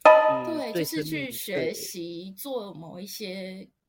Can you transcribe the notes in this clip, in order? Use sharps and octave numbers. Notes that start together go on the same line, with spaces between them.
D#5 A5 B5